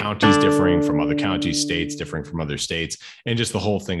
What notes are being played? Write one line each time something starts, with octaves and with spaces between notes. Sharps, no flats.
D3 D4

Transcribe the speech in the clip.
counties differing from other counties, states differing from other states, and just the whole thing